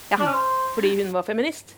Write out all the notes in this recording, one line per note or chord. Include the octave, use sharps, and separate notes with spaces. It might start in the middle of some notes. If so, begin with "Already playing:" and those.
D4
C#4
C5